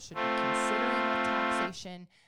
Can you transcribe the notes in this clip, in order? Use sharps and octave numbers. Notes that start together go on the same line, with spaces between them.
A3 C4 F4